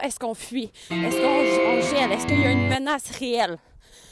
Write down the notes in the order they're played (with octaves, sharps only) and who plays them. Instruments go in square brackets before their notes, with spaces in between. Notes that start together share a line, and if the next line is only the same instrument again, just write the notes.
[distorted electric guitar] F3 [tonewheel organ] E4 C6 [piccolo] C#7
[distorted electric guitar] F4 G4 [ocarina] C5
[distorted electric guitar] E2
[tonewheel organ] G2 B2 [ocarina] C#4 [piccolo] C7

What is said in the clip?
Est-ce qu'on fuit? Est-ce qu'on gèle? Est-ce qu'il y a une menace réelle?